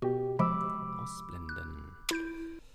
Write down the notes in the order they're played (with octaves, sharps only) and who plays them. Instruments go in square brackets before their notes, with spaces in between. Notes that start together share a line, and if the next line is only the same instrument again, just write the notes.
[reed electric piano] B2 G4 [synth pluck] F#4
[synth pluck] C3 F3 G#3 [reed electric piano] B5 D6 E6
[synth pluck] F#6
E4 G6 D7